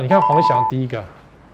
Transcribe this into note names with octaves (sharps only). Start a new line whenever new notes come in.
A5
B5
A5
B5
A5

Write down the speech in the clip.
你看黄祥第一个，